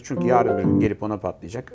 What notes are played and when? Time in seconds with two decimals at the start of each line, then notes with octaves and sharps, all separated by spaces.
0.17 F3 B3
0.31 F#4 G4 C5
0.48 A4 C5 F5
0.64 G2 A#2 D3